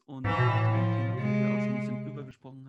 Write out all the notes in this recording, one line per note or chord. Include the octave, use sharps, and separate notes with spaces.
G#2 E3
B2
A2
F3
B2
C3 G#3